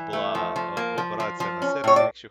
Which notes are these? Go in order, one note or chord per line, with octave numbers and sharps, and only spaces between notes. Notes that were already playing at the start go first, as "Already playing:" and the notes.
Already playing: E3
A3
F3
F3
A#3
F3
F3
F3
C#4
A2 C#5
D5